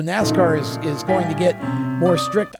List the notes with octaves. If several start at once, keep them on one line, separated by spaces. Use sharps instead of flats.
A#2 C#3 F3 A3 D#4
A2 G3 F5 G5 G#5 B6
C3 C#4
D5 D#6